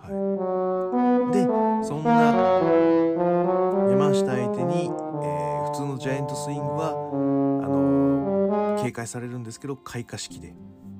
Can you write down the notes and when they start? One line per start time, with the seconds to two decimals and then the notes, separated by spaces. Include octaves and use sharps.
0.09 G3
0.37 F#3
0.93 B3
1.21 B3
1.49 A3
2.05 A#3
2.33 F#3
2.61 E3
3.16 F3
3.44 F#3
3.72 G3
4.29 G#3
4.57 F3
4.85 D#3
5.13 D3
5.97 D3
6.54 D3
7.10 C#3
7.65 C#3
8.22 G3
8.49 G#3